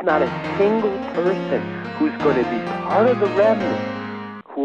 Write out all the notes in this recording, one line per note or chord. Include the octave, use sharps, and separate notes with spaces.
F2 F3 F4
D#3 D#4
F2 D#3 D#4
C#4
A#3 C4
C4
C#4
F3
C#4
G#2
A#3
F2 D#3 D#4
F3 F4
F3
G3 G4
A#2 G3 G4
G#3 G#4
A#3 D#4 D#5
D#5
C#4 C#5
G#2 C4 C5
G#3